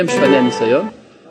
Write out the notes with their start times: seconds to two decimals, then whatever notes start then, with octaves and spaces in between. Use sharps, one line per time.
0.08 B3
0.17 G3
0.25 A4